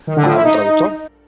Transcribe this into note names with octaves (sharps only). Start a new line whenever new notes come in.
D#3
D3
F3
E4
D#4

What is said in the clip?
a un traductor.